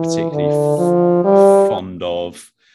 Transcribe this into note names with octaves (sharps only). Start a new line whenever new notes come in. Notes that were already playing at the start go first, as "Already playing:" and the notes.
Already playing: E3
D3
F3
G3